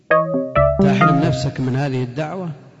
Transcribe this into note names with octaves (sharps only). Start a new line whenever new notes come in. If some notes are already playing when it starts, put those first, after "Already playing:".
E3 C#5 D#5
C3
C#2 D5 E5
G3
E3 D#5 F5
C3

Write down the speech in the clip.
تحرم نفسك من هذه الدعوة؟